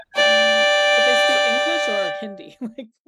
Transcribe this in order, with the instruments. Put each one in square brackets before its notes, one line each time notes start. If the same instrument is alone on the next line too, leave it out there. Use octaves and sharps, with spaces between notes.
[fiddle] D5 G5